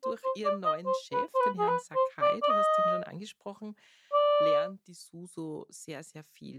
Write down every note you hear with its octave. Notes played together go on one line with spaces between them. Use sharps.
C5
C5
D5
D#5
C5
B4
C5
B4
G#4
B4
C5
D5
D5
D#5
D5